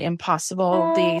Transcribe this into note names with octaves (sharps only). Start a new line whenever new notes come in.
E4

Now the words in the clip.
impossible. The